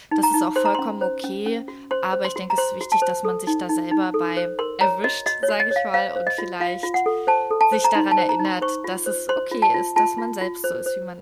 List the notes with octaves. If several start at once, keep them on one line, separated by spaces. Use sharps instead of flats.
D#4
A#5
D#4
C5 C6
A#5
C#4 C6
C5
C#4
C#4
F#4
C5 C6
C5
C6
F#4
A#5
C5 C6
F#4
A5
C5
A4
D#4
D#4
D#4
A4
C5
A#4 C6
C#5 A#5
F#4 D#5
F#4 D#5
C#5
F#4
D#5
C#5
F5
C5 F5
C5
D#5
F4
F4 F5
F4
F#5
A4
C5 A5
A4
A5
C5
A#5
D#4 C6
A5
C5
A#5
D#4
C6
C5 C#6
F4
C5
C5 C6
F4
A5
F4
F4 A5
F4
F4
C5
C5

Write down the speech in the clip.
das ist auch vollkommen okay. Aber ich denke, es ist wichtig, dass man sich da selber bei erwischt, sage ich mal, und vielleicht sich daran erinnert, dass es okay ist, dass man selbst so ist, wie man